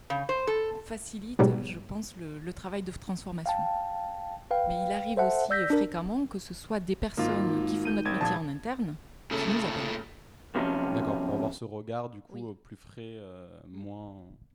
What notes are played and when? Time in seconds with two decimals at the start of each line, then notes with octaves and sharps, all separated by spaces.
0.10 C#3
0.29 C5
0.47 A4
1.39 G#2 B2 F#3 G3
3.46 F5 G5 A5
4.51 B4 F5 G5
5.16 A4 C5 E5 F#5 A5
5.50 D5 E6 G6 A#6 B6
5.70 D4 A#4
7.17 G#1 A#3 F4
7.85 G6 D#7
8.05 G#1 G#6
8.21 A#1 A5 G#6
9.31 A#2 C#3 A3 A4
10.55 B1 C3 D#3 F3 C#4